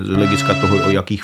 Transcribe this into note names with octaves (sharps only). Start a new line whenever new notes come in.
C#3 E5